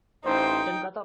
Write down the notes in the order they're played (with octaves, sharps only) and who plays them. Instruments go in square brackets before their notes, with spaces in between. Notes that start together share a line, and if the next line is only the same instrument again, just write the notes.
[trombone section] A1 C5 [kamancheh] D#4 G5